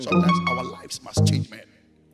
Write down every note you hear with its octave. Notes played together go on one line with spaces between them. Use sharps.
F#2 F3 D#6
C#6
C#6
G#2 D#3